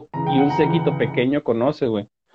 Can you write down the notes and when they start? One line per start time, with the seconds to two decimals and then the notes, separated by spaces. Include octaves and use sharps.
0.14 C#3 E3 A#5
0.27 G5
0.38 F#5
0.50 A#5
0.62 C#3 E3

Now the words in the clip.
y un séquito pequeño conoce, güey.